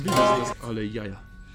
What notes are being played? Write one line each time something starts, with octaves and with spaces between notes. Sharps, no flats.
G3 G#3 F4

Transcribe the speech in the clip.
Widać nas, ale jaja.